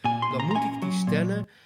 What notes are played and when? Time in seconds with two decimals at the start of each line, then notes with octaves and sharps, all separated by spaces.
0.04 A#2 G#5
0.22 C6
0.31 A#2
0.40 A#5
0.51 A#5
0.56 C#4 G#5
0.82 F#3
1.07 A#2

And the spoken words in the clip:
dan moet ik die stellen